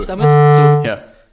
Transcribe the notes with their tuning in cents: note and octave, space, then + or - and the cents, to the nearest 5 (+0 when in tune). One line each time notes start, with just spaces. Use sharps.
D3 +5